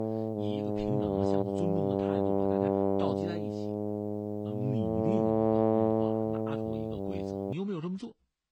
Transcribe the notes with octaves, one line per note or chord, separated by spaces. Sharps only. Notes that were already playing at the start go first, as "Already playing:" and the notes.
Already playing: A2
G#2
G2
G2
G#2
A2
G2